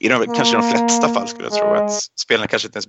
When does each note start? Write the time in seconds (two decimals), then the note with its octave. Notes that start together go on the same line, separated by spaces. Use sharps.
0.29 A#3
1.51 G#3